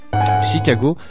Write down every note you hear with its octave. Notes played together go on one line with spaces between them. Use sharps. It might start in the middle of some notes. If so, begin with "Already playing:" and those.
G#2 F#5
G#5
F#5